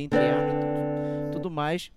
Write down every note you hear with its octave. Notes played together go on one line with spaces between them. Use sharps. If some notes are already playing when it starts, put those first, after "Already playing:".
D3 C4 B4 D5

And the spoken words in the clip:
interno e tudo, tudo mais.